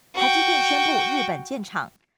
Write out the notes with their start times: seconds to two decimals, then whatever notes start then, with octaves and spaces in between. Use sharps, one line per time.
0.15 F#4 G5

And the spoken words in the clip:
台积电宣布日本建厂。